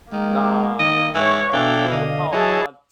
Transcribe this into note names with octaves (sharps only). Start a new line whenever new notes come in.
D#3 G#3 A#3
D#3 D#5
G#2 E3 C#5 C#6
B2 E3 D4 A4 F5 G5
D3 D#5
E3 F#3 E4 G#4 C#5 D#5 A5